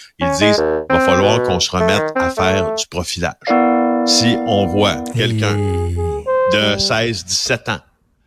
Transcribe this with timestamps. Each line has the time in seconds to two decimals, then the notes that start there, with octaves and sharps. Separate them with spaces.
0.21 C#4
0.41 G#3
0.58 D#2
0.90 C4
1.22 B2
1.80 A3
1.96 D#3
2.16 C4
2.37 A3
3.47 B3 E4 A#4 D5 F5
5.46 G#4
5.97 G#4
6.27 C5
6.61 G3